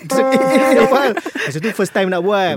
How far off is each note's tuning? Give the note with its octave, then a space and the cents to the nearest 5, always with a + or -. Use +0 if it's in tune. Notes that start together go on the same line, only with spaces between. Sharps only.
C4 +20